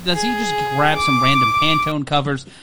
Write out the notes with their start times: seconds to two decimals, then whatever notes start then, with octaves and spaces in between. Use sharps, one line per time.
0.13 G#4
0.95 D6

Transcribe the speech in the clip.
Does he just grab some random Pantone covers?